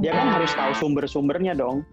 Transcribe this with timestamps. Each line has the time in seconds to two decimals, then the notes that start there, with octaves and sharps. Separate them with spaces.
0.12 E3 A4
0.42 D3
0.57 A2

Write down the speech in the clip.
dia kan harus tahu sumber-sumbernya dong.